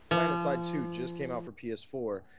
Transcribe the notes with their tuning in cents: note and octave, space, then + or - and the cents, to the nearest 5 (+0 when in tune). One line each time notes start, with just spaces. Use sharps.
F3 -30